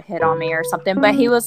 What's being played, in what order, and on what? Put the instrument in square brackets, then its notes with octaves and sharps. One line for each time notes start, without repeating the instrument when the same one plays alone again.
[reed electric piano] B4
C#4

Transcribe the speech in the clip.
hit on me or something. But he was